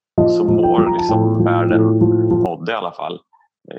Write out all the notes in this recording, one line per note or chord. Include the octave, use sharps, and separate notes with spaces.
F3 D#5
F3
G5
F3
A#5
A5
A2 G5
F3
A2
F3
F3